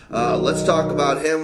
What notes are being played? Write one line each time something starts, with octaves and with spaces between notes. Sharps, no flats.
B1 D#3